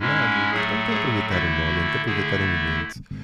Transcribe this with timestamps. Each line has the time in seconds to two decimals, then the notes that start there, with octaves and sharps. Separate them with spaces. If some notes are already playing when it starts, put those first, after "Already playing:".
Already playing: G#2 G#3 C#4 E4
0.51 A2 F#3 A3 G#4
0.90 G#4
1.28 D3 A3 E4 F#4
1.67 F#4
2.06 D3 A3 E4 G#4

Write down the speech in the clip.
Nada. Portanto, é aproveitar o momento, aproveitar o momento